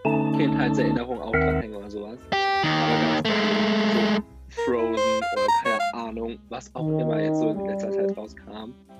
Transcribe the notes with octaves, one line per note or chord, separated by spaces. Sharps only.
D3 A3 C#4 D#4 A5
D#2 D#3 C4 A#4 E5 F#5
G4
D#2 D#3
G#3 A3
A#4
E4
C5
F5
C5
A#5
C#5
F5
D#3
G3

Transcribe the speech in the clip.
Kindheitserinnerungen auch dranhängen oder sowas. Aber ganz ehrlich, so Frozen oder keine Ahnung, was auch immer jetzt so in letzter Zeit rauskam.